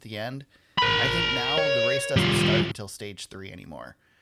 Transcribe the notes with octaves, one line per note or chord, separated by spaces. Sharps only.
A#4 B5
C#5
G3 F4